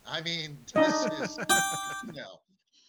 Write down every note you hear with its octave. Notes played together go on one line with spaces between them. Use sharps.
D4 D#4 D#5
G5 D6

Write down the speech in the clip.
I mean, this is, you know.